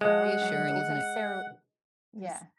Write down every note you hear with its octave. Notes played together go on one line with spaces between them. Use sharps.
G#3 F#5